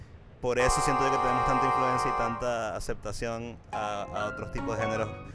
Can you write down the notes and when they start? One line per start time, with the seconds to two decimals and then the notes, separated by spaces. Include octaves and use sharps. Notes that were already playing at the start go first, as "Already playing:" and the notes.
0.59 F#4 G#4 A#4 C5 D5 G5
3.73 C4 G#5
4.00 F1
4.16 E5 E6 F6
4.58 B1 C#4 A#5
4.78 G1 B4 C#5 F#5 C#6
4.96 D#6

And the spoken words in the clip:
por eso siento yo que tenemos tanta influencia y tanta aceptación a, a otros tipos de géneros